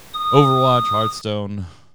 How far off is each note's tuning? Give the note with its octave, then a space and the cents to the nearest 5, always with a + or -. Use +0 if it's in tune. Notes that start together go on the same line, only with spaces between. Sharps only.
D#6 -15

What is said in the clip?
Overwatch, Hearthstone,